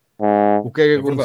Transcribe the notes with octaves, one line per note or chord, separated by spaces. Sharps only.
G#2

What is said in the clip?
O que é que É verdade.